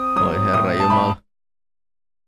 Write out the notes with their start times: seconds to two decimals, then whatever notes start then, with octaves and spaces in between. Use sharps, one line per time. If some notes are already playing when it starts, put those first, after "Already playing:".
Already playing: C4 D#6
0.16 F#3 D#6
0.53 A2 D#6
0.80 A5
0.90 A2 B5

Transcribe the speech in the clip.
Oi herra jumala.